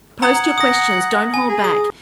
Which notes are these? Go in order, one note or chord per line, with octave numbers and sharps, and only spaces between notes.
F#5 A#5 D#6 G#6
D#6 A#6
G#5
G#4
D#6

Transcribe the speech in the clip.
post your questions, don't hold back.